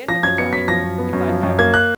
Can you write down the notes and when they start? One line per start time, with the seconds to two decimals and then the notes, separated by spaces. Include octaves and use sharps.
0.08 F3 A#6
0.23 F#2 G#6
0.38 B3 C#7
0.53 F#2 B6
0.68 F3 A#6
0.83 F#2
0.98 B3
1.13 F#2
1.28 F3
1.43 F#2
1.59 A#3 G#6
1.74 F#6